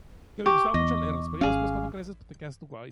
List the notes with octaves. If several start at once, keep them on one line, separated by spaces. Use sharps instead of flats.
G4 C#6 D6
E2 D#5
G#1 C#4 G#4 F5